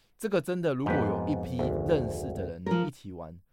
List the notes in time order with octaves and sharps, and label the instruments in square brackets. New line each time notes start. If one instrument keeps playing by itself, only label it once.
[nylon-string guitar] F2 B3 [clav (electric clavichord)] G#2 G4 B4
[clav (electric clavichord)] G#1 D2
[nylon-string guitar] F3 A#4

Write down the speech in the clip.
这个真的，如果有一批认识的人能一起玩。”